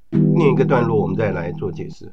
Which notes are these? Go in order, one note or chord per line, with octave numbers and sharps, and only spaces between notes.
D#3 G3 B3 E4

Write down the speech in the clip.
念一个段落，我们再来做解释。